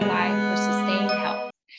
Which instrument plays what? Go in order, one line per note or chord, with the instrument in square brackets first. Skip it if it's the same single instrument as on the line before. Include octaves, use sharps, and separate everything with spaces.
[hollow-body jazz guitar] G#3 [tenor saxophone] B3
[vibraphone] D#5